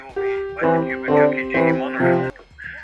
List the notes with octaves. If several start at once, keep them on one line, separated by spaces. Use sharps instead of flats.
G4
E3 C4
D3 C4
E3 C4
C3 F3